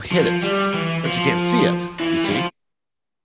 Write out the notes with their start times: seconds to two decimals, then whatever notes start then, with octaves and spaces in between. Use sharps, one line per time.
0.11 F3
0.43 G3
0.74 E3
1.06 F3
2.00 E3
2.24 G3
2.31 F3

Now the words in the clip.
hit it, but you can't see it, you see?